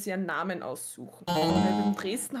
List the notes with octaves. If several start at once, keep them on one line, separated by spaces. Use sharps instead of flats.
F3
D#3
E3
F#2
G#2